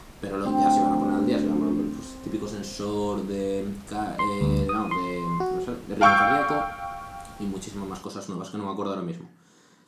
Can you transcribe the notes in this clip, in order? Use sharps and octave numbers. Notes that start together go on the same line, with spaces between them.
D2 C4
C6
D2
D#6
C6
F#4
F5 G5 C#6 E6 G6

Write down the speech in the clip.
pero ya se iban a poner al día, se iban a poner pues, típico sensor de, eh, de, no sé, de ritmo cardíaco y muchísimas más cosas nuevas que no me acuerdo ahora mismo.